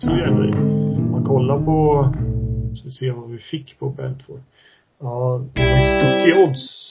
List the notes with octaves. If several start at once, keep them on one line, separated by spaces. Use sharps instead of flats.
F1 E2 D3 B3
G#2 B2 D#3 F#3
G#2 D3 G#3 C4
G2 A#2 E3
D1 D#3
B1 A2
B1 G3 E4
C4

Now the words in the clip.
tror ju ändå det. Man kollar på, ska vi se vad vi fick på Brentford. Ja, de har ju stuckit odds